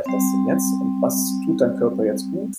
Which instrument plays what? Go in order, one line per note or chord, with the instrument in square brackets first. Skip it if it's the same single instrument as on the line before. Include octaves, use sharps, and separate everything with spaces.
[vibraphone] G3 C4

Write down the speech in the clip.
ich das denn jetzt? Und was tut dein Körper jetzt gut?